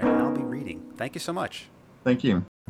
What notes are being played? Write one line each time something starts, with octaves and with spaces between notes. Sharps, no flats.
B3 C#4 D#4 A#4